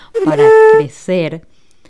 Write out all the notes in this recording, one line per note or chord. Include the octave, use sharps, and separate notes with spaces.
A#4
G4
D#4
D#5
A4